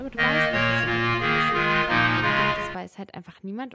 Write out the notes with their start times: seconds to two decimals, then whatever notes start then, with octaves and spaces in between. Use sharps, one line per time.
0.17 D#3 A#3 D#5
0.52 A#2 A#3 C#5
0.86 A#2 A#3 F4
1.20 D#3 A#3 G#4
1.54 D#3 G#3 F4
1.88 A#2 F3 A#3 D#4
2.23 C#3 G#3 F4